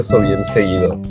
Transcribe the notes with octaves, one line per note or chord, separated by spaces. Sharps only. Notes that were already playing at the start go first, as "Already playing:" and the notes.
G#2 E5
C#3